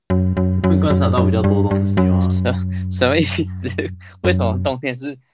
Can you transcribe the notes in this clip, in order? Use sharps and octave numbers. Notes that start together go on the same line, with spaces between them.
F#2
F#2
F#2
F#2
F#2
G2
G2
F#2
F#2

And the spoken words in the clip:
会观察到比较多东西吗？什什么意思？为什么冬天是